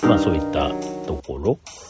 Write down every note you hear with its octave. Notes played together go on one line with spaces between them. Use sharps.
G2 D#3 D#4 F5
F#3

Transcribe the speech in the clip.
まあそういったところ、